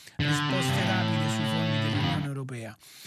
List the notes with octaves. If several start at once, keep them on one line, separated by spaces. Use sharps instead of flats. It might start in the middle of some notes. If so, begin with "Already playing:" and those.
D3
C3
G2
A2
G2
F2